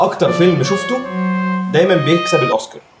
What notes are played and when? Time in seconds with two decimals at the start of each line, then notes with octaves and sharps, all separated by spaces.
0.26 F3 D5
0.65 C#5
1.05 F#3 C5
1.84 D#5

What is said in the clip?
أكتر فيلم شفته دايما بيكسب الأوسكار